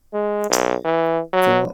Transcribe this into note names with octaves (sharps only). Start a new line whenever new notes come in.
G#3
B1
E3
F#3